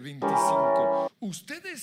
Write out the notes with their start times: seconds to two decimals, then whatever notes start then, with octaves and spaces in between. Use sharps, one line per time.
0.21 E3 G3 C#4 A#4